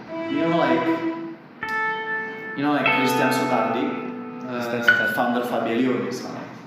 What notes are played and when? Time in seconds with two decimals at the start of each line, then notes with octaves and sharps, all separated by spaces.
0.11 E4
1.63 A4
2.86 B3 A4 E5
4.88 F#6